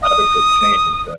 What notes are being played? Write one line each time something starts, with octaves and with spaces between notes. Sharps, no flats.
D#6